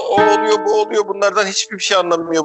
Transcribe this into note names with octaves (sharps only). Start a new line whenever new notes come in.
D#4 A4